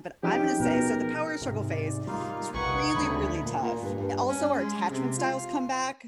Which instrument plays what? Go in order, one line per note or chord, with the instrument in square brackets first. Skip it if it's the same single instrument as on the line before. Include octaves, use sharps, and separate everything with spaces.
[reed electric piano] F3 C#4 D#4 [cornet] G4 [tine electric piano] G#4 G5
[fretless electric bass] B2 [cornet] A#4
[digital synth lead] G#2 [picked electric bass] C3
[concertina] D5
[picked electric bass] G3 [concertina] A#3 D#4 [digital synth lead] F4
[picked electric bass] A#1 C3 [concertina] D#4 G#4 G#5 [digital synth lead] B4 [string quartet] F#5 C#6
[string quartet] D2 [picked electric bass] C#3 G3 C4 [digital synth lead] B5
[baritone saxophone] A#2
A#2
G2
G2
C#4
G#3
C3
F4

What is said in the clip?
But I'm going to say, so the power struggle phase is really, really tough. Also, our attachment styles come back.